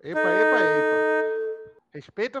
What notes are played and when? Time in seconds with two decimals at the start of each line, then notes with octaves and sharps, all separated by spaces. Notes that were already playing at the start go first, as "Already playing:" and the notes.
0.15 D#4 A4